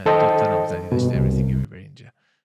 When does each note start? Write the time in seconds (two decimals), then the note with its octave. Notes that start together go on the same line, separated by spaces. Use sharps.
0.06 D#3 A4 C5 D#5 G5
0.92 G2 B2
1.15 C2